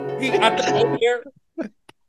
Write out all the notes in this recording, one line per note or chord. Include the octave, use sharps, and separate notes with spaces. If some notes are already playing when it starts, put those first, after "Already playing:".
Already playing: C#3 F#3 F#4 B4
A4
F#3 A3 A4
F#4
C#3 E4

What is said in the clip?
He I think over there,